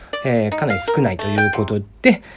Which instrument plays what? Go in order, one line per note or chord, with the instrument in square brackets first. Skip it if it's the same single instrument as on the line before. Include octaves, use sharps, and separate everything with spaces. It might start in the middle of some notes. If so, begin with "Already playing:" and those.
[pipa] D5
D#4
F5
A#4
A3
G5
C3